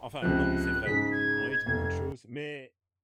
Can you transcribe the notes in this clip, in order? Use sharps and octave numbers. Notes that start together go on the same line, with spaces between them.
C#2 C3 F3 F#6
G#2 C#3 G#4 B6
G#6
F1